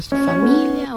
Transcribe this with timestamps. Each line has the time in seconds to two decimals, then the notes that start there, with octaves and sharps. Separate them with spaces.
0.12 C#4
0.28 C#4
0.42 B3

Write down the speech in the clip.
tu familia